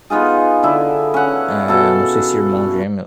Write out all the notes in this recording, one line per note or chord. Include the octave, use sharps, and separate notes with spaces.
B3 D#4 F4 G#4
D3 E4
C#4 F#5
B2 A4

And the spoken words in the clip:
É, não sei se irmão gêmeo.